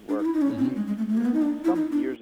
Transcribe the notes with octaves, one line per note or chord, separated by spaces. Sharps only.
D4
D#4
E4
D#4
C#4
C4
G#3
G#3
A3
A3
A#3
B3
D#4
D4
E4
D#4
D4